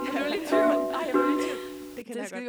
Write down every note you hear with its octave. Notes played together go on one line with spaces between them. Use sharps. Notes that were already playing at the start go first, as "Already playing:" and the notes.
Already playing: D4 F#4 B4
D5
D4 F#4 B4 E5
D4 F#4 B4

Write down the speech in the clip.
Jeg blev lige i tvivl. Ej, jeg blev lige i tvivl. Det kan det jeg godt.